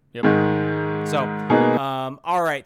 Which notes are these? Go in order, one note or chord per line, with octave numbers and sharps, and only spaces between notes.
G#2 D#3 G#3
B2 A#3 D#4 G#4 B4